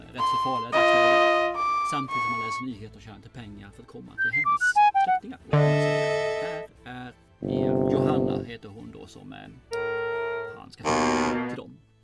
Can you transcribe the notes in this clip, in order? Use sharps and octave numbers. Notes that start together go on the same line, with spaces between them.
C6
F4 D#5
D6
C#6
G6
C7
D6
F#6
G#5
G5
F#5
D3 A4 D#5 E5
G1 C3
A2 A#4
D#2 B2 A#3